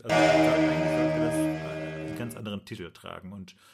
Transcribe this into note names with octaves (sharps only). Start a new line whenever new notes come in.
D#2 D#4